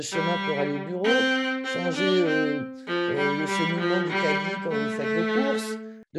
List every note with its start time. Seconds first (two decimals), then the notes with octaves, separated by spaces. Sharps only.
0.11 G3
1.04 C4
1.64 C4
1.95 D4
2.26 C4
2.87 F3
3.17 G3
3.48 G3
3.79 F3
4.09 G3
4.71 A3
5.01 A3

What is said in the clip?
chemin pour aller au bureau, changer euh, euh, le cheminement du caddie quand vous faites vos courses, de